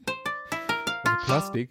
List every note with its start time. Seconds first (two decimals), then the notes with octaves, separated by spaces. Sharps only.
0.07 C5
0.26 D5
0.52 E4
0.69 A#4
0.87 F5
1.06 F4
1.29 G3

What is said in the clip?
Also Plastik.